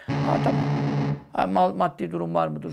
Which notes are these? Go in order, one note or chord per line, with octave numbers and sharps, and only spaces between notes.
D2 C#3